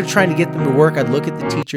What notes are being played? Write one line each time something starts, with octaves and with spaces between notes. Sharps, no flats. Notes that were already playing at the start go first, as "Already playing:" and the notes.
Already playing: C3 D#3 F#3
C3 D#3 F#3
D#3 F#3 A#3
D#3 F#3 A#3
A#2 F#3 A#3 C#4